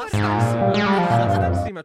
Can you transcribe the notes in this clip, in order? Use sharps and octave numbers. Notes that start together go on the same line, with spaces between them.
G#2
A#2
G3
G#3
G3
F3
A#2
G2
F2